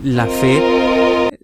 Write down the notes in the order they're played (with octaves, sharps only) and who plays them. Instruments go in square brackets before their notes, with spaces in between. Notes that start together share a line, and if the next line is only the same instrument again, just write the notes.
[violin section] C4 F4 A#4 D#5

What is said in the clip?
la fe eh,